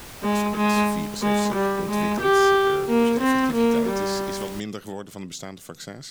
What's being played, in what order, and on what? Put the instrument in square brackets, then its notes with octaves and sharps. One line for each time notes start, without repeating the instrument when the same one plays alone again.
[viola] G#3
G#3
G#3
G3
G#3
G4
A#3
C4
A#3
G3